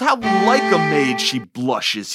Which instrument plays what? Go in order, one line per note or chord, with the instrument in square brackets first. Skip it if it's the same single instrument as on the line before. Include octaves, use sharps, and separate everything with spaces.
[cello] A3 G4